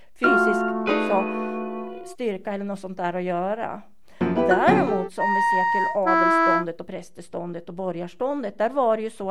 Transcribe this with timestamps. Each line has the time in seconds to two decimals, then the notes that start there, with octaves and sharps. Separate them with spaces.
0.24 A3 F4 F#4 F6
0.87 D4 D#4 G#4 B4
4.21 F#2 F3 F#3
4.36 B3 E4 G4 B4
4.51 F4 F#4 F#6
4.67 D2 B2 F#3 C#4 F4 G5
4.87 G4 A4
5.20 A#5
6.07 E4